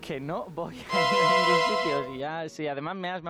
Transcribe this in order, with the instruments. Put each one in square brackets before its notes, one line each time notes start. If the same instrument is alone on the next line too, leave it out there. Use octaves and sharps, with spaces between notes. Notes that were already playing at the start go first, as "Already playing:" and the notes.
[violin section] B4 E5 F5 C6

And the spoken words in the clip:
Que no voy a ir a ningún sitio, si, ya, si además me has, me